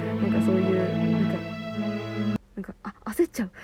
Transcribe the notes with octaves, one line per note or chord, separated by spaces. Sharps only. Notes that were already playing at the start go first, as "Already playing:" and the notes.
Already playing: G#2 E3 A3
E5
A2 G#3